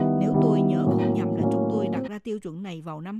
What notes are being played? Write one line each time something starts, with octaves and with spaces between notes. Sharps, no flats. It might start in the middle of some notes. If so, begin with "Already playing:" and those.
Already playing: D#3 G3 B3 E4
D#3 G3 B3 E4
A2 F#3 A#3 C#4
A2 F#3 A#3 C#4
C4